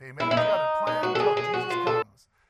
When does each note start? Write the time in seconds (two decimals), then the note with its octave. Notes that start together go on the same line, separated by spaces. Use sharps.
0.20 E4
0.31 E4
0.37 D#4
0.87 D#4
1.03 F#4
1.15 A4
1.20 G#4
1.37 G#4
1.54 F#4
1.70 F4
1.87 A4